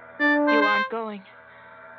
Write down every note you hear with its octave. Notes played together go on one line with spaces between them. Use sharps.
D4 D5
C5
C5